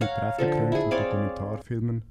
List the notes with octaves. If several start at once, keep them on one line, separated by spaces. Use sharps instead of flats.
C#5 F5 F#5 A#5
D3 F3 A4
E4 G#4
C4 C#5 D5 F5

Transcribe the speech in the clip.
mit preisgekrönten Dokumentarfilmen